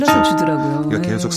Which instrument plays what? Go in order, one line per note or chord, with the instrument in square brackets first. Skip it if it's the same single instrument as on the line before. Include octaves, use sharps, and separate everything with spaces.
[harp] D#4 [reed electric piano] D#5 A5 F6